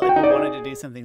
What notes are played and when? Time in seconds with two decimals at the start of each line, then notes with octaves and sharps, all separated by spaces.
0.02 F#4
0.09 G5
0.16 D#4
0.23 D5
0.31 G#4